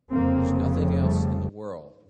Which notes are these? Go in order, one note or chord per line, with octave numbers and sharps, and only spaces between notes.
F1 F2 C#3 A#3 C4
G3 A3